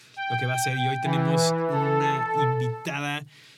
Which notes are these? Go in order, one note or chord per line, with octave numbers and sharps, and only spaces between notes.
G5
E3
A4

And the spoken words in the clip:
lo que va a ser. Y hoy tenemos una invitada